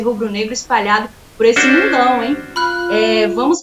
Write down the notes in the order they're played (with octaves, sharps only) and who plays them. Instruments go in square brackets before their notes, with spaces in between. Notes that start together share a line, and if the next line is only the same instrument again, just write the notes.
[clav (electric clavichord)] C#4 D4 F#4 C5
[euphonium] F4 [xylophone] B5 F6 F#6